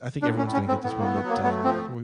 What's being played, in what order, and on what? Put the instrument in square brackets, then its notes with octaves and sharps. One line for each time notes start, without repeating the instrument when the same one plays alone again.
[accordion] A2 [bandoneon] D4
[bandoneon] C#4
[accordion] A2
[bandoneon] C#4
[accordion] A2 [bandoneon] C4
[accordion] A2 [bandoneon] B3
[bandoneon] A#3
[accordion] B3
[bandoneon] A3
[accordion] F#3
[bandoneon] A#3
[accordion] A3 [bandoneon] B3
[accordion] F3 [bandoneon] C4